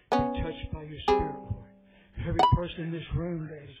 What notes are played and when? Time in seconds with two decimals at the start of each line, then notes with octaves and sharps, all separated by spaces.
0.12 B3 C#4
1.08 G3 C4 G#4
2.39 F#5 B5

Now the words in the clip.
be touched by your Spirit, Lord. Every person in this room,